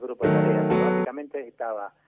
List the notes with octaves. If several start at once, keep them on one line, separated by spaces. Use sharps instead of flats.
D#3 F#3 A3
F#3 B3 F#4 A4